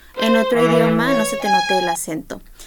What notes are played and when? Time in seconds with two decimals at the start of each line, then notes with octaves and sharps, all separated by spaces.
0.16 C5
0.54 E3
1.07 C#5
1.43 G#5